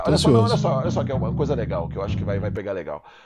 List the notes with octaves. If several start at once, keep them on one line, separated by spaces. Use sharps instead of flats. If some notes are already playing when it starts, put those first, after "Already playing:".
E2 D3 E3 F#3
A2 G3 G#3
C3 D#3 F3 G#3
F#2 B2 A3 C#4
D2 B2 E3 F#3
G#1 F#2 A2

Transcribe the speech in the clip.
Tô olha, ansioso. Só, olha, só, olha só, que é uma coisa legal, que eu acho que vai, vai pegar legal.